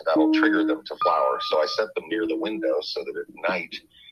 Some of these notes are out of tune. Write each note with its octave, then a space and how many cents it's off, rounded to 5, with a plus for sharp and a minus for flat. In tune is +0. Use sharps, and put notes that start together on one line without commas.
D#4 +15
D#6 -45
E4 -10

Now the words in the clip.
That'll trigger them to flower. So I set them near the window so that at night,